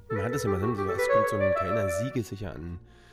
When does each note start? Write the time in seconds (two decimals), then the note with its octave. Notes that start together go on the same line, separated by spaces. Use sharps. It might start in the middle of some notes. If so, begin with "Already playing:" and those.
0.10 A4
0.15 B4
0.31 A4
0.47 G4
0.62 F#4
0.78 G4
0.88 A4
0.98 B4
1.09 C#5
1.40 D5
1.56 E5
1.71 D5
1.87 D5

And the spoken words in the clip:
Man hat das immer, so, es kommt so ein Kellner siegesicher an,